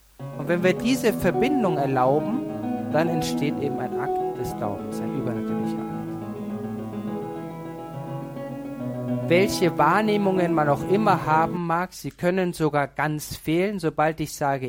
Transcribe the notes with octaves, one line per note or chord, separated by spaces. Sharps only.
C#3
E2
G#3
C#3
E2
E2
E2
C#3
F#4
F#4
D#3
D#3
D#3
G#3
D#4
D#4
A2
B3
A2
E3
B3
E3
D#4
A2
F#4
G#3
F#4
F#4
E3
E3
G#3
C#4
A3
E3
A3
E4
A3
E3
E3
E3
A2
A2
G#3
G#3
A2
A2
A2
G#3
E3
E3
E4
E3
E3
E3
C#3
C#3
C#4
C#4
C#4
C#4
B2
B2
B2
C#4
E4
E3
E4
E3
E3
E3
E3
E4
A3
C#3
E3
E3
C#3
E3
A3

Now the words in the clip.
Und wenn wir diese Verbindung erlauben, dann entsteht eben ein Akt des Glaubens, ein übernatürlicher Akt. Welche Wahrnehmungen man auch immer haben mag, sie können sogar ganz fehlen, sobald ich sage,